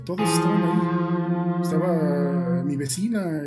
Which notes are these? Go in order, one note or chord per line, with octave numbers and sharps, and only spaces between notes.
E3 F3 G#4